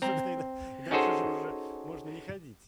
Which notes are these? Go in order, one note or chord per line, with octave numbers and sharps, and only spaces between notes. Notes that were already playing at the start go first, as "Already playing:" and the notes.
C4 A#5
C#4 D#4 F#4 G#4 A4 C5